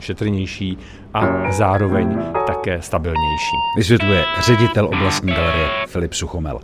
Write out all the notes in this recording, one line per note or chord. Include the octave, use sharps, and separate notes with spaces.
F#1 F#2 G4 C#5
B4 G#5 A#5 D7
G#6
A2 C3
E2 E4
F#4 A4 C#5 G#5 A#5 D#6
A#5
E4
G2 D3
C#5 E5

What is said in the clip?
šetrnější a zároveň také stabilnější. Vysvětluje ředitel oblastní galerie Filip Suchomel.